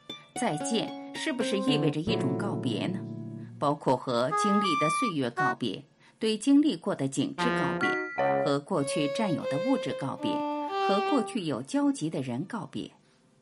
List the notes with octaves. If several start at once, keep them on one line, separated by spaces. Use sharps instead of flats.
D6
F#5
C#4
C#6
A#5
C4
D3
A#2 D3 F3 F#3 A3 E4
G#4
D6
F#4
E2 F3
D#4 F#4 F6 B6
C#2 C#5 F#5
C#5
C5
D4
G4